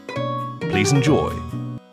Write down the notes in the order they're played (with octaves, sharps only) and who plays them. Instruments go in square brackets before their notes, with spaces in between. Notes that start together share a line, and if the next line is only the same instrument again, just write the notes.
[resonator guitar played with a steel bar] B4
[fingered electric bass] B2 A#3 D4 [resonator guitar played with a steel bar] C#5
[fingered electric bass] C#3 E3 B3 D4 [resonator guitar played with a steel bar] A#4
[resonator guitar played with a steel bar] F#4
G4
A#4
[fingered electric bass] E2 B2 A#3 [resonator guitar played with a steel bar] C#5
[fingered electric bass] B2 A#3 D4